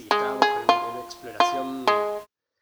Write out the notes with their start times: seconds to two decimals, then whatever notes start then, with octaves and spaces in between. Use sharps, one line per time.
0.11 G#3
0.42 G#4
0.69 F4
1.40 F4
1.87 G#3